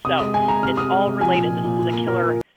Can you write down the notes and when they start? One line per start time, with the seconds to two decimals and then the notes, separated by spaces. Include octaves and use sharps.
0.05 C3 D#6
0.19 G#3 D#6
0.34 C3 G#5
0.48 G#3 A#5
0.63 C3 F6
0.77 C3 D#6
0.92 G#3
1.07 C3
1.21 F3 G#5
1.34 A#2
1.50 A#2
1.64 A#2
1.79 A#2
1.93 A#3
2.07 A#2 A#4
2.22 A#2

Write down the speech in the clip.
So it's all related. This is a killer